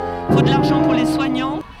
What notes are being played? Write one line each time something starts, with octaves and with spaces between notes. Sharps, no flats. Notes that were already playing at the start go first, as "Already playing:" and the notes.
Already playing: F2 G#4
D#2 C#3 F#3 B3 G4
G#4
D4
D#4
E4
D#4